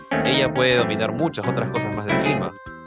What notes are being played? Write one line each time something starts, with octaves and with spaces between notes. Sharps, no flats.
D#2 D#3 A3 C4 C#4
C#4
D#4
C#4
C#4
F#2 E3 A3 C4
C2 C3 F#3 C#4
D#4
C#2 C3 F#3 A3 C4 E4
G#4